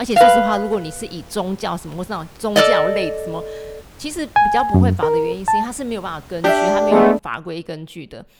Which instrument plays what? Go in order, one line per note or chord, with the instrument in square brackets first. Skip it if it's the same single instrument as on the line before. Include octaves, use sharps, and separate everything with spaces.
[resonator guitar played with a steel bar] B4 F5
A4 A#4 D5 D#5
[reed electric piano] G#5
F#2
A#4
A5
[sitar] D4 [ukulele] G4 E5
[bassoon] G#3 [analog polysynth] A3 B3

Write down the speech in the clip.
而且说实话，如果你是以宗教什么或是那种宗教类的什么，其实比较不会罚的原因，是因为它是没有办法根据，它没有法规根据的。